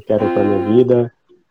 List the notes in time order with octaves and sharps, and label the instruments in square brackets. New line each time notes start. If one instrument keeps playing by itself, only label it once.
[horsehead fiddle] C4 F4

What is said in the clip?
quero para minha vida,